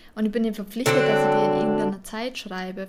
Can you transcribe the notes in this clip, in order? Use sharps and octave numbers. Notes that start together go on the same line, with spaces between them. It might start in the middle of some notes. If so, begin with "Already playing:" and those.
D3 F#3 C4 D4